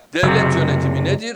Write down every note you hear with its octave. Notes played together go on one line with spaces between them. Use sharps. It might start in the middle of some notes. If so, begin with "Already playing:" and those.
F#1 C3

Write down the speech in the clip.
Devlet yönetimi nedir?